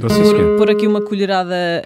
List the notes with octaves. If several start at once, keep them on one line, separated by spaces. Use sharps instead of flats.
G#3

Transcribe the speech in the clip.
por, por aqui uma colherada.